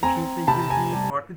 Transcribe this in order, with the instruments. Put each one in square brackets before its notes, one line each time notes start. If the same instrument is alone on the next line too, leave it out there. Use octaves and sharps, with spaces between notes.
[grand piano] C4 G#5 A#5
C3 A5 B5
G#5 A#5
G3